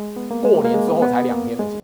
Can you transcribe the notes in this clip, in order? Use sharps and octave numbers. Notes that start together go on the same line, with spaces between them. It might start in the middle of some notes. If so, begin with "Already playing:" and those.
Already playing: G#3
B3
A#3
G#3
A#3
A#3
G#3
B3
B3
A#3
G#3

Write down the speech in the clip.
过年之后才两天的